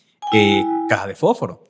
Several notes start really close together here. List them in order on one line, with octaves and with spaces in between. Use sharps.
G#5 G5 E4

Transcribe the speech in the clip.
eh, Caja de Fósforo.